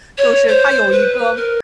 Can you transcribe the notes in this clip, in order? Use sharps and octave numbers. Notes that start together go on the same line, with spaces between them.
C#5
C5
B4
A#4